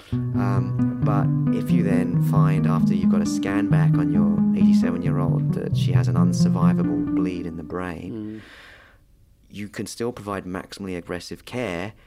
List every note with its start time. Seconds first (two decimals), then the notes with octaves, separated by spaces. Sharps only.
0.12 B2
0.35 B2
0.57 B2
0.79 B3
1.02 D3
1.23 D3
1.47 B3
1.69 F3
1.91 B3
2.14 D#3
2.36 D#3
2.58 A#3
2.80 G#3
3.03 G#3
3.26 D4
3.48 D4
3.71 D#3
3.94 D4
4.15 G#3
4.38 G#3
4.61 G#3
4.83 B3
5.06 D3
5.28 D3
5.49 F#3
5.72 B2
5.95 B2
6.17 F3
6.40 F3
6.62 F3
6.84 D4
7.07 D4